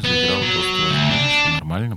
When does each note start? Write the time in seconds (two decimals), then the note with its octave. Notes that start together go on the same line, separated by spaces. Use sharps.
0.04 B3
0.42 F#3
0.91 D2
1.10 D4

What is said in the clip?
заиграла просто возможность, что нормально